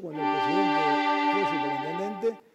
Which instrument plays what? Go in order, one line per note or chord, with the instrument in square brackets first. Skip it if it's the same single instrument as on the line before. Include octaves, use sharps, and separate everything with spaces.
[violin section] D4 G4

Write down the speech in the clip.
cuando el presidente fue superintendente,